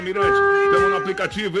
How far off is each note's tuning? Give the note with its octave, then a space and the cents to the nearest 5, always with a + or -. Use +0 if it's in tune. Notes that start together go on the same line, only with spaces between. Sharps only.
G4 +25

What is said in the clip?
Mirante. Tamo no aplicativo,